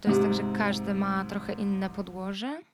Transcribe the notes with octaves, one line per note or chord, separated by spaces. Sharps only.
G#2 C3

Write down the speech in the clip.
to jest tak, że każdy ma trochę inne podłoże?